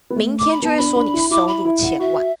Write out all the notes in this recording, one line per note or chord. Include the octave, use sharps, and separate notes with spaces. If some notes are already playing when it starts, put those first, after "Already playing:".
B3
A3
D6
B5
B3 A5
D4 B5
D4
E4
E4 D6
B5
E4
F#5
F#4 E5